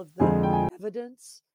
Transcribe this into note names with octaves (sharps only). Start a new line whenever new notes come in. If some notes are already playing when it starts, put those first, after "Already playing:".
F2 D3 F3 G#3 G#5
G5
G#5